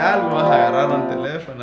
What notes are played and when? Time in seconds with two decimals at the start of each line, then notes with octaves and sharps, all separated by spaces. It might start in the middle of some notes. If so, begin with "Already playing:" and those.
Already playing: A#3
0.13 G3
0.31 F3
0.40 G3
0.46 F3
0.89 C3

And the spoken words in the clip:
algo vas a agarrar un teléfono,